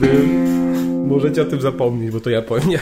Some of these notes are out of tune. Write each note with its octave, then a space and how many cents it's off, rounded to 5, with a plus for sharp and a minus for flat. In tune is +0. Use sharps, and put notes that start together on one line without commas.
F3 -15 C4 +0